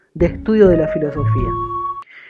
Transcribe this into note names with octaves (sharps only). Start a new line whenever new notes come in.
F#3 C#4
F#3 D#5
C#5
A2 C#6
F4